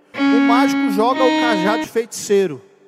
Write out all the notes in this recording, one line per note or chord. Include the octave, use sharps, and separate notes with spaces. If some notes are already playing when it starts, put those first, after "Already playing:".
C#4
D#4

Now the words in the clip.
o mágico joga o cajado de feiticeiro.